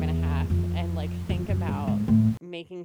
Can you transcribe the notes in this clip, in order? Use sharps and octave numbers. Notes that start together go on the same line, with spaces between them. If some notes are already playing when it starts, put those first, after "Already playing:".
Already playing: E2
F2
F2
F#2
G2
G#2
A2